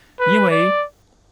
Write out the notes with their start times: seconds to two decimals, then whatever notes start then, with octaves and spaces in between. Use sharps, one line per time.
0.20 B4
0.51 D5